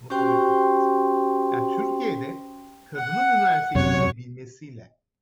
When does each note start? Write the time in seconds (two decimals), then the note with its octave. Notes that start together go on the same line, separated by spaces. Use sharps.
0.10 C#4 F#4 G4 C5 G5 C6
2.96 F#5
3.75 F#2 C3 C#5